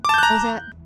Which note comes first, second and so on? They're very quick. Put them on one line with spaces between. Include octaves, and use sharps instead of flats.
D6 A5 G6 F#6 A#5